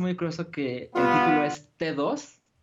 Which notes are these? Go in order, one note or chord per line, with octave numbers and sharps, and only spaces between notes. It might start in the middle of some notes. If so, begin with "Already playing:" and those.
G3 B3 F4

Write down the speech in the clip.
muy curioso que el título es T2